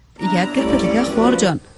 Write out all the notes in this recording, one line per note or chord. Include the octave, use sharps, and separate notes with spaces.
B3 D4 E4 A#5
G3 A3 C4 C#4 E4 D5
F3 F4 F#4 A#4 B4